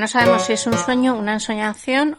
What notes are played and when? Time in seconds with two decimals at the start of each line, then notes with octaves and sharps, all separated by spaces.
0.21 F3
0.25 F#3
0.72 F3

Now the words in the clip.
no sabemos si es un sueño, una ensoñación